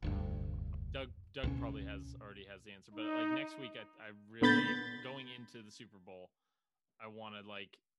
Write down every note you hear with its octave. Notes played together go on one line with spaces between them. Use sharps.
F1 D2 G2
C#2 B2 C#4
D#4
A#2 D3 B3 B5 G6 A6